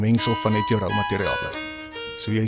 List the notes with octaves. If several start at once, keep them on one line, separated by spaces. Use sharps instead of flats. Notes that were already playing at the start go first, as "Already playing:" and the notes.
D#4 B5
B5
G#5 B5
B4 C#5
D#4
A#4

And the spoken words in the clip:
mengsel van net jou rou materiale. So jy